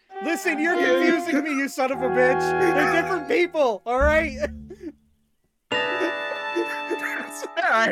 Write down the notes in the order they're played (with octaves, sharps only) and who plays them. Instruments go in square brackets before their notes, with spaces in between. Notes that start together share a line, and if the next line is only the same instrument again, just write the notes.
[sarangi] G4
F4
[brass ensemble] E2 F#4 F5 G5 G#5
[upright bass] D2
[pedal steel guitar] D4 E4 G#4 [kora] B4 [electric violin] A5 [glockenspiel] A#6 F7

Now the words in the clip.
Listen, you're confusing me, you son of a bitch. They're different people. All right. That's. I